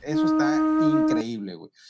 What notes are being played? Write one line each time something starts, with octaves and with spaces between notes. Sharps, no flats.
D#4